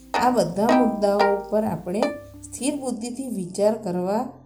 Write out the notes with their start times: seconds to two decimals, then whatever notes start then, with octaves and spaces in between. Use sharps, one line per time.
0.14 B3 D4 D#4
0.69 D#4 E4 G4
1.19 G4 A#4
2.02 D5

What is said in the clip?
આ બધા મુદ્દાઓ ઉપર આપણે સ્થિર બુદ્ધિથી વિચાર કરવા,